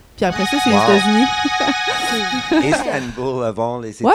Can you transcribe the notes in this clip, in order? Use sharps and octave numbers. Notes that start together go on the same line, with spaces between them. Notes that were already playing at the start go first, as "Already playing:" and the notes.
F#5 G#5 D#6 A#6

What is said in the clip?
Puis après ça, c'est les États-Unis. Istanbul avant les États-Unis.